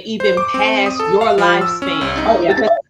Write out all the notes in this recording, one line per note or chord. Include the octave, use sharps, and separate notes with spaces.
C5
D6
C4
D#6
A4
F5
F3
E6
C#4
C2
D#4
A6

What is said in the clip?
even past your lifespan. Oh, yeah. Because